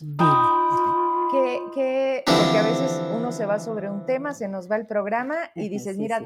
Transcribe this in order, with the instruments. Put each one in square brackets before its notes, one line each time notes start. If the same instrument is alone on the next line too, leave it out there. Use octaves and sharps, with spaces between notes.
[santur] D#4 G5 D#6 [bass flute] F4 [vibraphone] B5
[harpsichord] D3 E3 F3 C4 D4 G4